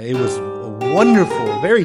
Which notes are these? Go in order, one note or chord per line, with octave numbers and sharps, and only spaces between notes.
G#2 E3 G3 G4
G4
G4
G#4
A#4
G#4